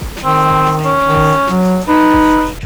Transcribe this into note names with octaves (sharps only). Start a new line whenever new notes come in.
D#3 C4
C#4
D#3
F#3
D#4 B4